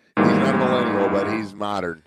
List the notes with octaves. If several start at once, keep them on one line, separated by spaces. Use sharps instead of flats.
G#2 D#3 E3 G3 A3 A#3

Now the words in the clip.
He's not a millennial, but he's modern.